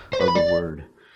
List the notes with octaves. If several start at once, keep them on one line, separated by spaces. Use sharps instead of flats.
C5
B4
B5
D5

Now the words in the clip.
of the word.